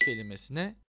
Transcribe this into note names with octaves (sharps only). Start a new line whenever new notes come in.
B6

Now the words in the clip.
kelimesine